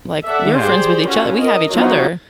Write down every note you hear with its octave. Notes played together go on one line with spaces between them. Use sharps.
A4 D5 E5 F#5
G4 G#4 C5 D5
C#4 F4 F#4 A4
A#4 D#5
F3 F#3 B3 D#4 F4 F#4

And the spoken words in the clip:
Like we're Yeah. friends with each other. We have each other.